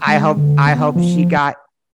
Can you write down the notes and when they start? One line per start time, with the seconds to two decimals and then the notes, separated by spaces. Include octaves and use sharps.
0.07 G#3
0.37 D3
0.66 B3
0.96 F3